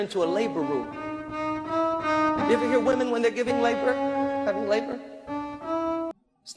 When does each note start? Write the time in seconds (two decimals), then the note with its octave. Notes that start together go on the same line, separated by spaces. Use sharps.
0.22 C#4
0.58 D4
0.94 D#4
1.31 D#4
1.67 E4
2.02 D#4
2.39 D4
3.48 C#4
5.28 D4
5.64 E4